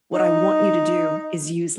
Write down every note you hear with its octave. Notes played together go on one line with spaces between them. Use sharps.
D#4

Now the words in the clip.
what i want you to do is use